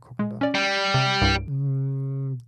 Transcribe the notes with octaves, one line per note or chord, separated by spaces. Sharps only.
G#3
C#4 D5
G3
C3
C2 G2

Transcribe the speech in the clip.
gucken dann. Mm,